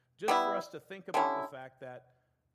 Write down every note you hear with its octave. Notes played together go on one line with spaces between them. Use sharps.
G3 B3 E4
D3 G3 C#4 E4